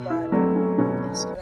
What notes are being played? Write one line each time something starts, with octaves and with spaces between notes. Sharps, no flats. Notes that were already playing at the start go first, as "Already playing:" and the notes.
Already playing: B2
E4
F#3 A3 C4 D4
C#4
B2 C#4